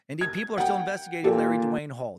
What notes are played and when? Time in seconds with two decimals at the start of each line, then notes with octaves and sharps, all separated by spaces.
0.21 G#6
0.58 F#5 G5
1.24 A#2 G4 A4